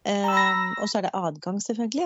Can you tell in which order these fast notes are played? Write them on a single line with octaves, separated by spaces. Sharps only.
A#5 E6 B5 A#6